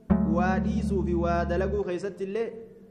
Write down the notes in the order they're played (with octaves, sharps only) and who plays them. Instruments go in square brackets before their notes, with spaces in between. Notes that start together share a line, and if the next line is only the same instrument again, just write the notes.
[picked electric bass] D2 F#3 G#3 A3